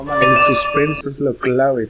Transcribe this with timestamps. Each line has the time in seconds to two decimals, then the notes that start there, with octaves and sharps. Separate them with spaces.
0.09 D5
0.22 D#7 F7
0.36 E7